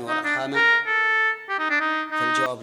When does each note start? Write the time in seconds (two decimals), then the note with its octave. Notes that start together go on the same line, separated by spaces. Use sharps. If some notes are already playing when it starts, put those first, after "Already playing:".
0.08 D#4
0.24 D4
0.55 A#4
0.87 A4
1.49 G4
1.59 D#4
1.70 D4
1.80 D#4
2.12 D#4